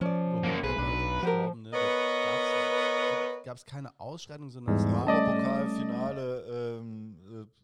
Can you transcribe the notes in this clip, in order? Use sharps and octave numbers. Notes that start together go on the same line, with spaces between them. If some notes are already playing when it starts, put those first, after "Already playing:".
F3 C#4 D5
F#2 A#3
B1 G#4 B4 C5
B1 D4
F3 F#4 G4 A#4
B3 A#4 B4 C#5 D#5
E2 G#2 G3 G#3
G3 A3 C#4 D5 D#5 A5